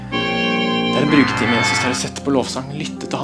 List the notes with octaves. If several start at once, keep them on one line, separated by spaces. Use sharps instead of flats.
A#1 C#5 G5 C6
G#2 B2 C6
A4